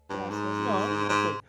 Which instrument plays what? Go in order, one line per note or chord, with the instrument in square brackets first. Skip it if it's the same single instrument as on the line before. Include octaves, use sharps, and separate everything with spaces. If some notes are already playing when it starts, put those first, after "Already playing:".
[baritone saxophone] G2
G#2
G#2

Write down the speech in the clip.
Gracias, no, Ok,